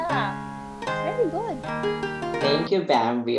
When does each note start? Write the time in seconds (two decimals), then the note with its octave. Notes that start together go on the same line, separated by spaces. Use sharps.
0.09 C#3 G#3 C#5
0.82 A#4
0.87 D#3 G#3 C5
1.63 D#3 G3 A#3
1.83 G#4
2.03 G4
2.22 F4
2.34 A#4
2.41 D#3 G3 A#3 G#4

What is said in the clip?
Yeah. It's very good. Thank you, Bambi.